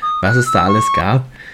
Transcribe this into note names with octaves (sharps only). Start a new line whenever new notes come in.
D#6
F#6
E6
C#6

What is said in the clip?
was es da alles gab.